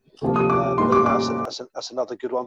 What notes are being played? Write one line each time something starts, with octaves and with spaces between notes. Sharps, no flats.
D2 C3 F3 A#3
D#6
D6
G#2 G3 A#3 C6
D6
D6